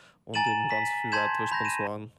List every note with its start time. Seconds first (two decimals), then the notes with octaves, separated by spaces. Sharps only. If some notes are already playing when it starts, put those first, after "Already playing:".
0.34 G#5 A#5 A6 D#7 E7 F#7
0.47 E7
0.71 B6
1.12 A5 C6 G6 G#6 E7
1.52 B5 G6 A#6
1.65 D#7 E7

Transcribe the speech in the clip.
und eben ganz viele weitere Sponsoren.